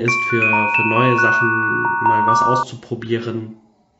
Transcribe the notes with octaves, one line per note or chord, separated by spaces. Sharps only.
C#6 D7
F#6
D#7
A#5
A#5 E7
C#6
F#6
D6
F#6
A#5
A#5
D6